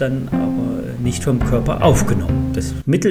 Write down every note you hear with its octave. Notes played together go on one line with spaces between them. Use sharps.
F3 C4
F2
F#1 A3
E2 G#2
B2 G3 G#3
D#2 C3 C4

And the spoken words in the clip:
dann aber nicht vom Körper aufgenommen. Das Mittel